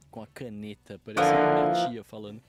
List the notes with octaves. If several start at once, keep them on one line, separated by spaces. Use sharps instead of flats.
D3 E3 F3 A#3